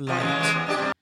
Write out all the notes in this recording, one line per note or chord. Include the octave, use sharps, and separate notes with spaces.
C3 F3
C#3 E3 G#3
E3 G#3
E2
G#3 D4 G4
C3 G3